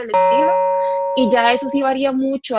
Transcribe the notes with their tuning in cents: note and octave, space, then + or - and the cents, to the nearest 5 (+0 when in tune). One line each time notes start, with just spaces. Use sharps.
C#5 +0 A#5 +0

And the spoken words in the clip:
el estilo. Y ya eso sí varía mucho.